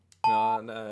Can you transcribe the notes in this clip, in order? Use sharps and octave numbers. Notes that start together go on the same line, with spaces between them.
A5